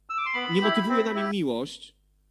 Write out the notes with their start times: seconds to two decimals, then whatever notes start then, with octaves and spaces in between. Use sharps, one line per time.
0.10 E6
0.18 D6
0.26 C6
0.34 B3 B5
0.61 E4 G4
0.89 C4
1.15 E4 G4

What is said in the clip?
i nie motywuje nami miłość,